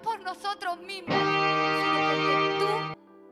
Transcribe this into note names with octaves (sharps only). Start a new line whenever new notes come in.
D#3 G4